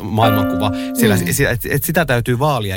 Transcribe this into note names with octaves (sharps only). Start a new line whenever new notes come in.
C4 D5 F5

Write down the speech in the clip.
maailmankuva, siellä, mm. että, että sitä täytyy vaalia.